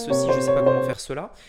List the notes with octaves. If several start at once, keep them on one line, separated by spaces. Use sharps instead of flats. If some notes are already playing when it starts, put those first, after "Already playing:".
Already playing: A#3
C3 C#5
C5
C3
C#5
C3
C5